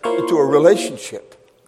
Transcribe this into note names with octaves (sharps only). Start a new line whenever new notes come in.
A#3 E4 F4 C5 C#5 F5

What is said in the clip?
into a relationship